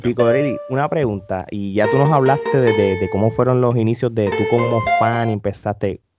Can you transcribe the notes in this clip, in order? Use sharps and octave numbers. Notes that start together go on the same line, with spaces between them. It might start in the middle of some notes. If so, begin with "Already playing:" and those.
D5
A#4
A#4
A#4
A#4
A4
A#4
A4
C5
F5
G5